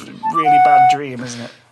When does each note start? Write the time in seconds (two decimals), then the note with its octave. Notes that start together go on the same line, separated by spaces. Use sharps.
0.23 A5
0.34 D6
0.45 F#5